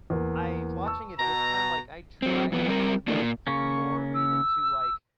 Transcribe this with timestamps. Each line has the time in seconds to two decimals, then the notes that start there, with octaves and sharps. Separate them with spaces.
0.10 E2 A#3
0.85 A5 C#6 E6
1.19 B2 A#5
2.22 F#3 C4
2.52 F2 B3
2.68 G3 C4 A#4
3.08 A2 D#3 E3 A3 A#3 D4
3.20 A#2
3.47 C#3 A#3 C#4 C#6
4.14 E6